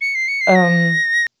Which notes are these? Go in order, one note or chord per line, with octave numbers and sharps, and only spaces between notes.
C#7
C7
C#7
C7
A#6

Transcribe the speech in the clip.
ähm,